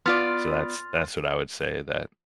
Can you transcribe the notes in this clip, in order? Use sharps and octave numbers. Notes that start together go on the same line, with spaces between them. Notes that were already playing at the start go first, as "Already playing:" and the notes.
B3 F4 D5 C6 F6 A6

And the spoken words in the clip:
So that's that's what i would say that